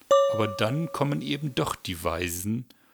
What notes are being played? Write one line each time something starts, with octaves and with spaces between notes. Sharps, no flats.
C#5 D6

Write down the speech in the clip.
aber dann kommen eben doch die Weisen